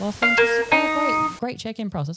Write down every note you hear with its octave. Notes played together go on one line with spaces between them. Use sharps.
F5
A#3
D#4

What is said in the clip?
Oh, fantastic. Oh, great, great check-in process.